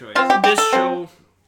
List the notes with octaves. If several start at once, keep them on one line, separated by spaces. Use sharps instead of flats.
F3 C4 F4
G4
G4
A4
F3 C4